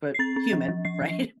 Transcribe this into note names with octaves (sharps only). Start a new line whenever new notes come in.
C7
C4 A6
C4
F3
F3
F3 C7
F3